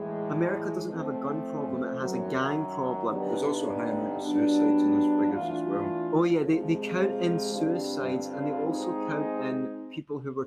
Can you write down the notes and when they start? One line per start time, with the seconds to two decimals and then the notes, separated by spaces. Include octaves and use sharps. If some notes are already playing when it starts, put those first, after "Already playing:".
Already playing: A2 E3 G#3
0.87 F3 A3 C4
1.99 F#2 D#3 F#3
3.09 G2 D3 G3 B3 D#4
4.21 F#3 B3 D4 G4
5.31 E3 A3 D4 F4
6.42 F2 C3 F3 G#3
7.53 G2 D3 G3 C4 F4
8.64 G#3 C4 D#4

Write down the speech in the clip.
America doesn't have a gun problem, it has a Yeah. gang problem. There's also a high amount of suicides in those figures as well. Oh yeah, they, they count in suicides and they also count in people who were